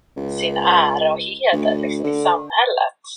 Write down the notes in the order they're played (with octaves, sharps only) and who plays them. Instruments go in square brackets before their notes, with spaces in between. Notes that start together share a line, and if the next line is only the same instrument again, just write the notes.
[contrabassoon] C#2
D2
D3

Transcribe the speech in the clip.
sin ära och heder liksom, i samhället.